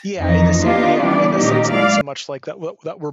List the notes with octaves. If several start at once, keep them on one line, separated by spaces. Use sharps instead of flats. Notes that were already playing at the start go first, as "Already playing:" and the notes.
F2 E3 D#4
A#3 B3 D4 D#4 F4 G4
E3 G3 B3 C#4 D4 D5
A#2 D#3 A3 C#4 D#4 G4
F#3 G#3 A3 E4 D5 F5